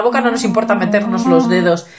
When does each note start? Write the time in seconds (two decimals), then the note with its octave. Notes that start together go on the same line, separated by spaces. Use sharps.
0.09 A#3
0.29 C4
0.41 C4
0.48 A#3
0.67 A#3
0.81 A#3
0.87 G#3
1.06 A#3
1.25 C4
1.43 A#3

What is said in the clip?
boca, no nos importa meternos los dedos